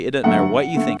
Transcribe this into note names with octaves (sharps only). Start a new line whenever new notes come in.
F#2 D3 A3 F#5
D3 A3